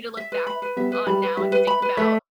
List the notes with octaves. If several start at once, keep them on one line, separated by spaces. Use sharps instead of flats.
E5
B4
B5
B4
G3 B3 E5
B4
G3 B5
B4
G3 E5
B4
B5
B4
A3 E5